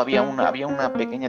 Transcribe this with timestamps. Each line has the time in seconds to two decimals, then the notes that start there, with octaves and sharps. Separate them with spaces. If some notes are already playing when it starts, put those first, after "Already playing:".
0.13 G#3
0.41 C4
0.69 C#4
0.82 C4
0.95 A#3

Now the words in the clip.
había una, había una pequeña